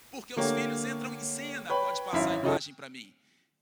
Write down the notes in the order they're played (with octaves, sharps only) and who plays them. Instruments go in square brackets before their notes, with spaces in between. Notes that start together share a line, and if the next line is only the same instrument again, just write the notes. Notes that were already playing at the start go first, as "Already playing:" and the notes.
[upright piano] D3 A3 A#3 G4 C#5
B4 C#5 G5 B5
G#1 F#2 E4 F5 B6
C#3 F#3 D#4 F4 A4